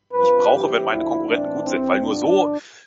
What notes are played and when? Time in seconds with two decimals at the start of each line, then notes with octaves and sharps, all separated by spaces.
0.13 G2 F3 C4 B4
0.50 G2 E3 A3 C4 G4
0.89 D2 D3 F3 E4
1.27 A2 E3 A3 C4 D4
1.64 C2 C3 E3 C4
2.02 G2 D3 F3 B3 D4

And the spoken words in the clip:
ich brauche, wenn meine Konkurrenten gut sind, weil nur so